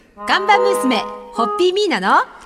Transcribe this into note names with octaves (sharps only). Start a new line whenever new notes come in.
G#3
B4 A#5
G#4